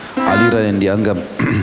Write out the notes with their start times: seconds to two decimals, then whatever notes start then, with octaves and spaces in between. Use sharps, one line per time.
0.17 C4 E4
0.28 B3 F4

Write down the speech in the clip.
aliran yang dianggap